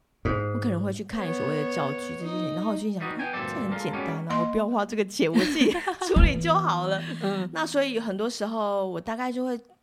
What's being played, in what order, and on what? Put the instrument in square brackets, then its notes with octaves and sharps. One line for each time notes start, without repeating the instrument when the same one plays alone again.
[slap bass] G#2
[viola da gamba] B3 C#5
D#4
[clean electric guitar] E3 G3 D#4 F#4 D#5
B3 G5 G#5
D2 G2 A#2 C4 A4 D5
G#3 F4 A4 A#4
G3 G#3 A#3 B3 C#4 F#4
[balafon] A#3 D#5 C6
[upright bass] E3 B3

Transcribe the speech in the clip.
我可能会去看你所谓的教具这些事情，然后我心想，嗯，这很简单啊，我不要花这个钱，我自己处理就好了。嗯，那所以很多时候，我大概就会